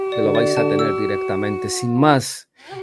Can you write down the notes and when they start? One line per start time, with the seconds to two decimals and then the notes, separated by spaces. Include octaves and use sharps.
0.12 D5
0.24 D3
0.35 D5
0.57 D3 A5
0.79 E6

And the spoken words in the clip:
lo vais a tener directamente, sin más.